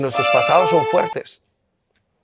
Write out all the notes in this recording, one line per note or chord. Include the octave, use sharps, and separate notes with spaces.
D5 F5 D6 E6
A4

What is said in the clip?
nuestros pasados son fuertes.